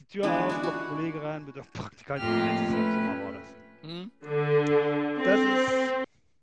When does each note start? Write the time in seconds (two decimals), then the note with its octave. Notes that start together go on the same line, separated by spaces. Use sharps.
0.23 E3 G#3 B3 D4
0.49 D4 F#4
0.63 F#4
2.16 F2 A2 A#3 F4 G4 F6
2.65 A3 C#4 B4
4.27 D3
5.18 C4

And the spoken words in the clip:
die Tür auf, kommt ein Kollege rein mit einem Praktikanten. Letztes Jahr im Sommer war das. Hm? Das ist